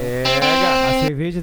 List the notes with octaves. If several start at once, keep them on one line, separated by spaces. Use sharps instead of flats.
C4
C4